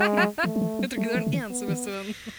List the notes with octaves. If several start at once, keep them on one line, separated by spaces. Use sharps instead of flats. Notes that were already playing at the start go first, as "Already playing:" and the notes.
Already playing: G#3
F#3
E3 A3
F#3
E3
F#3
F#3 A3
E3
C#3
D#3
B3
D#3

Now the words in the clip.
jeg tror ikke du er den eneste bestevennen.